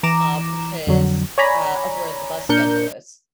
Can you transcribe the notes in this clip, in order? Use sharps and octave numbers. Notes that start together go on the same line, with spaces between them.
E3 A#5 D6 E7
F2 D3 F#3
C#5 D5 G#5 A#5 B5
A#2 D4 A#4 G6 C#7